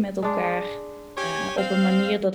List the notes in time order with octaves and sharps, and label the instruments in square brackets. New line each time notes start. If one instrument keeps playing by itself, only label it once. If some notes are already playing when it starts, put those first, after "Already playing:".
[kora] G#3 D4
[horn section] G4 C#5 G#5
C4 F5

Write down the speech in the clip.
met elkaar uh, op een manier dat